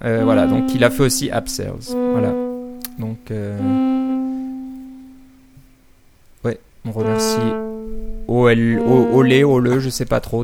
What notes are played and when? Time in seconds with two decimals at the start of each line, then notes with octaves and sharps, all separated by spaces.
0.17 C4
1.88 B3
3.59 C4
7.01 A3
8.72 A#3